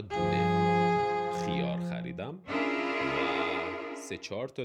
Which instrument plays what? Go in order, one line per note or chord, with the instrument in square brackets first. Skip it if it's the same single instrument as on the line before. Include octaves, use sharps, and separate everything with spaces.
[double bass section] G2 F3 [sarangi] G#4
[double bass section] F3
[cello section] C#4 D4 E4 F4 G#4 A#4